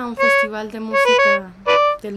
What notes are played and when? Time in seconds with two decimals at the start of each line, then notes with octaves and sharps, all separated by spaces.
0.20 C#5
0.94 C#5
1.06 B4
1.18 C#5
1.68 B4 D5